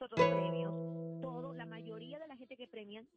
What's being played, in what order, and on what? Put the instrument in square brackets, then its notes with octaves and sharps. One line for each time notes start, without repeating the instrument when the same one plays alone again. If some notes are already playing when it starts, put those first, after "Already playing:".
[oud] E3 B4 C#5